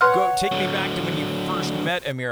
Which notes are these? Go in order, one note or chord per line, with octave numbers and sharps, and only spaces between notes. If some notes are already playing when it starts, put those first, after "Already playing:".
B4 C#5 F#5 C6 F6
D3 F#3